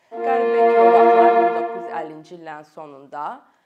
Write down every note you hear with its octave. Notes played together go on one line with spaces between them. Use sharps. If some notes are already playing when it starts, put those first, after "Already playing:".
A#3 F4